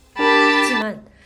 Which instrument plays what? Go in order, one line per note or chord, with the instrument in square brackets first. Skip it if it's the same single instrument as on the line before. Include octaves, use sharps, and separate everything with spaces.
[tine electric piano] D4 A#4 [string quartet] G4 [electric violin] A5 [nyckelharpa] B5